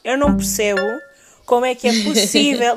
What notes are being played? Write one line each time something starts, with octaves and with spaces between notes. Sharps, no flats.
A1 G3
C#5 F6 A6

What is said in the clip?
Eu não percebo como é que é possível.